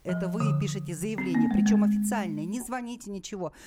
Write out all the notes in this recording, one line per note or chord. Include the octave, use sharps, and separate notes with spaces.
F3
D3
C4
A#3
G#3
G#3